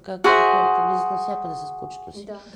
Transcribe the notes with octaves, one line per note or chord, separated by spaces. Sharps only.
F#4 G#4 C5 E5